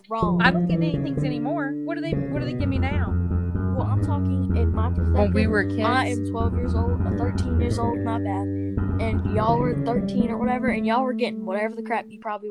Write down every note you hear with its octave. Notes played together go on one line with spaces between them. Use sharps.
F3
F3
E3
C#3
D3
C#3
B2
F#2
F2
F2
F2
F2
F#2
G#2
G2
F#2
E2
F2
E2
F2
G2
F2
F2
E2
F2
F2
F#2
G2
F#2
F2
E2
G2
G#2
G2
F#2
F#2
F#2
F2
F#2
B2
D#3
D3
C#3
G3
A3
A3
A3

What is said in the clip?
wrong. I don't get any things anymore. What do they What do they give me now? well, I'm talking in my perspective. When we were kids, I am 12 years old, uh, 13 years old, not bad. And y'all were 13 or whatever, and y'all were getting whatever the crap you probably